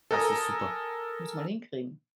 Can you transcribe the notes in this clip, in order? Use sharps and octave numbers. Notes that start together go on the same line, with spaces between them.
A4 A#4 G#5 A#5 D#6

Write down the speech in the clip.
Das ist super. Muss mal hinkriegen.